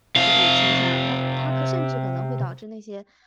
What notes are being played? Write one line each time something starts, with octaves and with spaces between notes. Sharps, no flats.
C3 F5